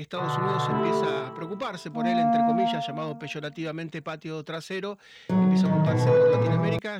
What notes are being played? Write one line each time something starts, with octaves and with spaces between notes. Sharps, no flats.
B2 D3
A3 E4 G4
A#3
F#3
D#3
B2
B4
A#2
E3